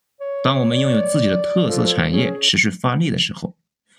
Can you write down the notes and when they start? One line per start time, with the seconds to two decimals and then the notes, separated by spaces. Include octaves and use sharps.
0.21 C#5
0.73 D5
1.68 F3 A4
2.12 C#4 G#4